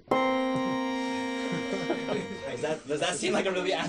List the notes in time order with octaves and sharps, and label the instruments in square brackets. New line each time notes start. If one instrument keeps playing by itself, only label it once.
[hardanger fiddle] A#3 A#5 [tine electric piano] C4 [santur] C6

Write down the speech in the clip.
Does that, does that seem like a really